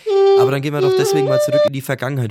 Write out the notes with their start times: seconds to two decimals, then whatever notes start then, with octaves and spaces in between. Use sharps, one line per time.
0.06 A4
0.10 G4
0.78 F#4
1.02 A4
1.07 G4
1.27 D5
1.51 D5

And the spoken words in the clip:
Aber dann gehen wir doch deswegen mal zurück in die Vergangenheit.